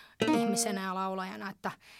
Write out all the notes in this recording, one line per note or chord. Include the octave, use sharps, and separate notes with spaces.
A3
D#4
A#3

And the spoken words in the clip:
ihmisenä ja laulajana, että,